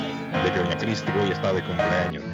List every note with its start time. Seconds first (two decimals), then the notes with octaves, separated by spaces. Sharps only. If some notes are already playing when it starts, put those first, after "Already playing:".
Already playing: F2 C#3
0.34 G#2 D#3 C4
1.07 G#2 D#3
1.79 G#2 D#3 D#4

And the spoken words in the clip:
de que doña Cristi hoy está de cumpleaños.